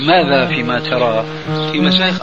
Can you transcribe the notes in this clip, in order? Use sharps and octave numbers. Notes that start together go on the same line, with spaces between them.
F3
D#3
D#3
F#3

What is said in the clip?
ماذا فيما ترى؟ في مشايخ